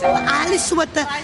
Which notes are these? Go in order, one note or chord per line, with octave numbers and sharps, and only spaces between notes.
E2 F5 G5